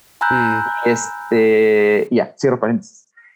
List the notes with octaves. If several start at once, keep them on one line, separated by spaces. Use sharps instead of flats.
G#5 A#5 B5 E6 F#6 G6